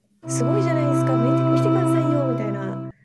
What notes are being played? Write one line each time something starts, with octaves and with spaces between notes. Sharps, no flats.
C3 E4